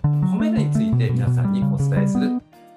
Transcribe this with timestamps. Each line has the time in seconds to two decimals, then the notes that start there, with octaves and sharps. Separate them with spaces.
0.04 D3
0.22 F#3
0.40 A3
0.57 D3
0.75 A3
0.93 B2
1.09 B2
1.27 B2
1.45 G3
1.62 C#3
1.80 C#3
1.97 G3
2.15 B3